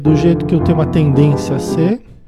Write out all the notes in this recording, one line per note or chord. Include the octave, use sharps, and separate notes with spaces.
F1 D#2 D3 F4 G#4
F1 F2 D#3 B3 F4
G2 F3 G#3 B3 G4
G4 B4
F4 G#4
C3 G3 B3 G4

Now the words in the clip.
do jeito que eu tenho uma tendência a ser,